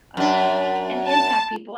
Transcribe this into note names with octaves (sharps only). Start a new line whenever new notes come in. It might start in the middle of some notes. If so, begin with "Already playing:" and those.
F#2 D4
A5